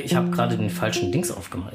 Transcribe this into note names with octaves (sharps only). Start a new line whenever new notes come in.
F3
F4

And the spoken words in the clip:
Ich habe gerade den falschen Dings aufgemacht.